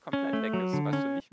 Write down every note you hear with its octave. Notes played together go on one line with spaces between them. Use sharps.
C#4
A3
F#3
D3
C#4